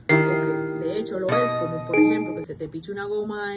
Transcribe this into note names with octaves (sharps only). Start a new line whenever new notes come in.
D#3 E4 G4 A#4 C7
B2 D#5
D#4 G#4 D7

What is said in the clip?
o que de hecho lo es, como por ejemplo que se te piche una goma